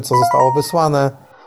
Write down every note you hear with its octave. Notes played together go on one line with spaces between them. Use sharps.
B5
F5
B5
A#5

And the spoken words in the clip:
co zostało wysłane.